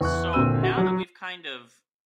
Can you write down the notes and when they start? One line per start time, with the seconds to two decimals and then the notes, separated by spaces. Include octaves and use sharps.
0.01 E2 C#6 F#6
0.33 G1 A#2 C4 F#4 E6 D#7
0.63 F#4
0.78 F#3